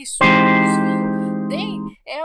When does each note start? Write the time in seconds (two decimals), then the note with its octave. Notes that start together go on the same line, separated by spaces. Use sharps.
0.21 E3 G#3 C4 D#4 G4 C5